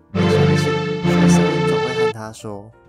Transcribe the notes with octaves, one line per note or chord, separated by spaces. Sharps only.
G2 D3 F3 A4
F2 D3 F3 A4